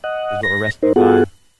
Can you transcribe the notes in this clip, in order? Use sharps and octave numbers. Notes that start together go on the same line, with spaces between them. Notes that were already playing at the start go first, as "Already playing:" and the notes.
D#5 F#5
A#6
D#4 A#4 C5
B3 F4 F#4 G#4 A4 F#5